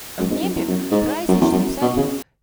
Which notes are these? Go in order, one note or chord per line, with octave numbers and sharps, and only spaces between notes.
F#2
G#2
F#2
E2
F#2
G#2
F#2
E2
F#2
B2
C#3